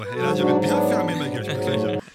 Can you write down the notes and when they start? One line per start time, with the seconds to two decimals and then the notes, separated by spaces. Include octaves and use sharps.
0.05 B4
0.14 G#2 F#3 F#4 A4
0.39 D4 F#4
0.64 B3 D4
1.15 G#2 F#3
1.59 B3
1.66 A3